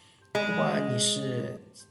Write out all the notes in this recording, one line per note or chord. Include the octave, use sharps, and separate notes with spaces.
G#3